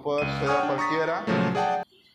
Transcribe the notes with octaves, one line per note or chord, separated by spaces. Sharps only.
C#2 D#7
C#5 F#5 G#5 C#6 D#6 F6
D4 G5
A#5 C#6 D#6 A6 B6
A#2 C#3 F3 F#3 A3
G#4 D5 F#5 G5 A5